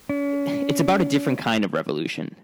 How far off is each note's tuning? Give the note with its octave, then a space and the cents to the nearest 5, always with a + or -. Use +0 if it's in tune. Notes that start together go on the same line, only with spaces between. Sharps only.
C#4 +35